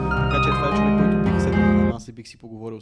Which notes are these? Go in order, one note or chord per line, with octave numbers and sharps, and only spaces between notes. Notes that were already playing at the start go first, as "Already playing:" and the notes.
Already playing: C2 D#3 C4 D#6
F6
C3
D#6
C2
C6
G#3 D#5
F3
F2
G#3 C5